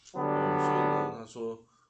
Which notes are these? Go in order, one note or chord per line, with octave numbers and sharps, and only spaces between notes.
D3 F#3 G3 B3 D4